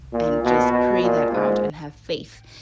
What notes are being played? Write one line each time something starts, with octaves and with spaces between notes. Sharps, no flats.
A#2
B2
B2
A#2
G#2